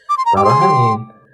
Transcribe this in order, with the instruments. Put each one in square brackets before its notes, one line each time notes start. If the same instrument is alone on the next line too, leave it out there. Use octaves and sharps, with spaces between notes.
[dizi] D6
C6
A#5
[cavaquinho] G4 [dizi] D6
[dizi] C6
[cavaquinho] G#4
G4